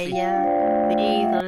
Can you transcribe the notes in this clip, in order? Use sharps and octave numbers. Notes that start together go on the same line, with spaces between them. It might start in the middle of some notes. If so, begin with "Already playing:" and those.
F4 F5 G5
F5 G5
D4
C5 D5
A3 C5 D5
A3
F4 F5 G5
E5 F#5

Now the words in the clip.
ella. Sí,